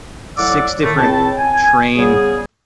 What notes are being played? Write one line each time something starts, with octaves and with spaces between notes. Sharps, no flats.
A2 F#3 D5 F#5 D6 E6
A2 D#3 A3
C#2 A2 C4 G5 A5
G#5
C#3 G3 B3 G#4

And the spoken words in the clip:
six different train